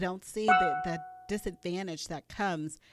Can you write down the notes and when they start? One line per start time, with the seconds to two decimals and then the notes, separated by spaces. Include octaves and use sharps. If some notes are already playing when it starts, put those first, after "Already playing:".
0.48 F#5 E6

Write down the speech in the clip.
don't see the, the disadvantage that comes